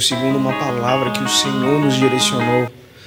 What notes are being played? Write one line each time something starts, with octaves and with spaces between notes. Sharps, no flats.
C4 E4
G#3
D#4 G#4 C#5
G#3
D#4 G#4 C#5
G#3
D#4 F#4
G#3
D#4 F#4
G#3
D#4 G#4
G#3
D#4 G#4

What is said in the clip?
segundo uma palavra que o Senhor nos direcionou,